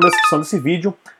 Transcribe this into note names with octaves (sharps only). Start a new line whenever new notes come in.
D#6
D7
A5
A6
D#6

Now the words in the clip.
na descrição desse vídeo,